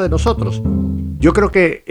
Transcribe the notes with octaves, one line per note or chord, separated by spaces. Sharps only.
D1
A2
E2 D3 G3 C4
B1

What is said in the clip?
de nosotros. Yo creo que